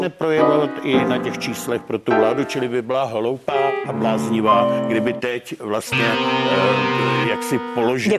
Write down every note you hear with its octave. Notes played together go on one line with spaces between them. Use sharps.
C#4 D#4 F#4 B4 D5 D#5
D2 A#2 F3 G3 B3
D#4 F4 G4 A4 E5 G5
G4 G#4
D2 C#3
A2 C3 D5 C6
C3 B3 A#4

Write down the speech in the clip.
začne projevovat i na těch číslech pro tu vládu, čili by byla hloupá a bláznivá, kdyby teď vlastně eh, jak si položila,